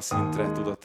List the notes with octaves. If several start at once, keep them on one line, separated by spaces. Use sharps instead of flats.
D#2 D#6
G#3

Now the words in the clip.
szintre tudott